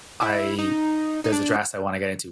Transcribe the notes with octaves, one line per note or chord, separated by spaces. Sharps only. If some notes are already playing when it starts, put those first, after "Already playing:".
E4
D#4
D#4
D4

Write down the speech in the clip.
I there's a dress I want to get into.